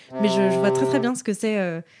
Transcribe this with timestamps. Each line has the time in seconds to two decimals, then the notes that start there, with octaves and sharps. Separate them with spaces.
0.10 C3